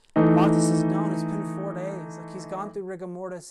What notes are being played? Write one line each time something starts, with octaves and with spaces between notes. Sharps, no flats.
E3 A3 D#4